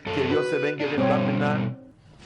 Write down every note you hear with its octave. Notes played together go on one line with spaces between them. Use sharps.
F#2 A4
F#4 B4
D4 G#4
B2 G3 C4 C#5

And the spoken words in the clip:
Que Dios se vengue del Barmenán.